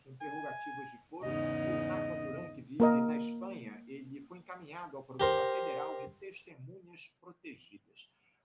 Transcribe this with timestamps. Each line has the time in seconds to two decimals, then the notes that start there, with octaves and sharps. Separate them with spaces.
0.21 G#5
1.23 E2 G#2 C#3 D#5
2.80 A#3 A#4 D#5
5.20 G4 A#4 C5